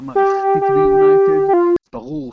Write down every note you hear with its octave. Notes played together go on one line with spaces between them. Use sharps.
G4
G4
G4
F4